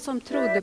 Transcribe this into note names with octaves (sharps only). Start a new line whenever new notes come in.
E4 G4 B4 D5 E5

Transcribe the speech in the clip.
som trodde